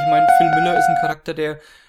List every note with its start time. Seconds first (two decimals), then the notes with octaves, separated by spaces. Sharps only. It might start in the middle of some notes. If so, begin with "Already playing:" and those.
Already playing: F5
0.29 F#5
0.53 F#5
0.76 F#5